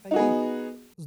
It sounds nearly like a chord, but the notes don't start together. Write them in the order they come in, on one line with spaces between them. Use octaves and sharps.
D#4 F#4 G#4 B3